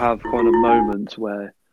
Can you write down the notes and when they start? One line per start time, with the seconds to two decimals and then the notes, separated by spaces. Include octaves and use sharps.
0.25 E4
0.39 F4
0.54 E4
0.68 D4